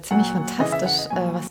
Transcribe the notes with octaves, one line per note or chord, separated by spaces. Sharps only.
A#2 F#3 F#5
C#3 E3 D#5
E5
F#5
D#5
A#2 F#3 G#5